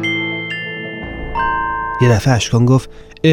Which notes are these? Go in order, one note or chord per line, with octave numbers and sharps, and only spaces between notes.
C7 G7
A6 F7
A#5 C6 G6